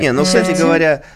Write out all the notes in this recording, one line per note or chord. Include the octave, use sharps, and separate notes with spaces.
F#3